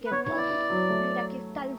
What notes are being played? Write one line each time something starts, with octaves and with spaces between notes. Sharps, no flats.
B4
B3 C#5
C#5
E4
D5
E4
F#3
A3